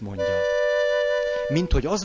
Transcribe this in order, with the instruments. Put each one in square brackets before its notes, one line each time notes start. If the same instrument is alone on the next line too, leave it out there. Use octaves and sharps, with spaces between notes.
[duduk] B4 [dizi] D5